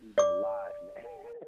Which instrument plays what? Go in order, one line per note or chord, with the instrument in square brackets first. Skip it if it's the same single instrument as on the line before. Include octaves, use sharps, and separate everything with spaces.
[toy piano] D5 D6